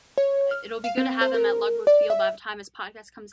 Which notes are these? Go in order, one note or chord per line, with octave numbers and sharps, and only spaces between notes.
C#5
F6
F5
C4
C5
A#4
D5
E5